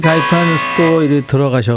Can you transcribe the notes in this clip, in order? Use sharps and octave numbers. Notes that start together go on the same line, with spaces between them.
B4 C#5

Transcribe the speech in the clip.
가입한 스토어에 들어가셔